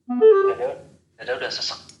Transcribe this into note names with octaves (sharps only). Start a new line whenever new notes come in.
B3
A4
G4
G4